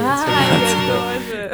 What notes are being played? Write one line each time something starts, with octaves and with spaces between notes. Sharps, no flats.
F#2 D4 F#4 A#4 A5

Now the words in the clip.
Да, вот, я да. тоже.